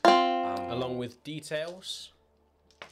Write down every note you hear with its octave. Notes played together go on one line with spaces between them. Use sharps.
C4 F4